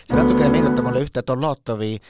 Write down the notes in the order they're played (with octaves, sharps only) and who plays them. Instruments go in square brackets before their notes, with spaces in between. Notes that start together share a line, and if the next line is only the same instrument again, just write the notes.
[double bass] D2 B3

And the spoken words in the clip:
see natukene meenutab mulle ühte Dolatovi